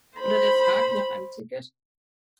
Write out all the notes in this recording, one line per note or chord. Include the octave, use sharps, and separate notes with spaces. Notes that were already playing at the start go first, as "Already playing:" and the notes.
C5 B5